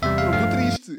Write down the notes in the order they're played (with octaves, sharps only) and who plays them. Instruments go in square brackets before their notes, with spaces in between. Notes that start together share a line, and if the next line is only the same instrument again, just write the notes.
[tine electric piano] E2 C3 G3 E5
F5
G2 F3 A3 F5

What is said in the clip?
Eu não estou triste.